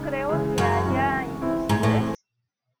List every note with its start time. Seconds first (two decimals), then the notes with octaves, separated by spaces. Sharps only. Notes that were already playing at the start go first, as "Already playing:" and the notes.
Already playing: C#3 G#3 D#4
0.29 C#3 E3 G#3
0.58 F#2
0.85 C3 E3 G#3 C#4 F#4
1.42 E3 C4 E4
1.69 G#2
1.83 A2
1.97 E3 C4